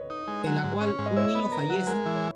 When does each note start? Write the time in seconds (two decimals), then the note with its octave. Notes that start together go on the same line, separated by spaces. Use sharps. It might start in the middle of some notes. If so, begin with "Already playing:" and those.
Already playing: B4 D#5
0.10 D#4
0.28 G#3
0.46 F#3
0.64 G#2
0.81 C#4
0.98 G#2
1.06 D#5
1.16 E4 C#5
1.35 B3
1.52 A#4 B4
1.70 F#3
1.87 G#3 A#4
2.06 E3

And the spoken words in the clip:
en la cual un niño fallece